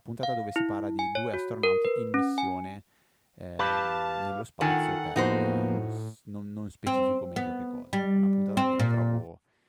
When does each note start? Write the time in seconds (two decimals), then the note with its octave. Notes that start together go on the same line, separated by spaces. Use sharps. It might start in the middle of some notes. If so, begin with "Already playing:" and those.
0.23 F5
0.56 E4
0.99 G#5
1.15 C#5
1.34 F#4
1.63 A#4
1.85 B4
2.14 C#4
2.38 G#5
3.59 G4 B4 F5 A5 B5
4.61 D#3 F4 A4 F#5 G#5
5.16 A2 F3 A#3 B3 D#4 F#4 C5
6.87 C4
7.36 B3
7.93 G3
8.57 C4
8.79 A#2